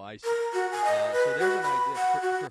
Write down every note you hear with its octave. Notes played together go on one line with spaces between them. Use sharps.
A#4
F#4
G#5
D#5
B4
F#4
B5
F#5
F#4